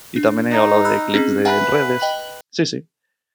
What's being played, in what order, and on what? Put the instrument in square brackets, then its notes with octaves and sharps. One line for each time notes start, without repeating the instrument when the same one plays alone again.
[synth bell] D4
[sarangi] D#4
[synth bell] B5 E6 F#6
C4 C#4 G#4
[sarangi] B4 [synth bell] E5 F#5 G#5
[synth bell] D#5 G5 F#7